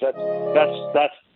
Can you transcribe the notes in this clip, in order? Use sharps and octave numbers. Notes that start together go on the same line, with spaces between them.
C#3 F3 G#3 D#5
D5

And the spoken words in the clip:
That's that's that's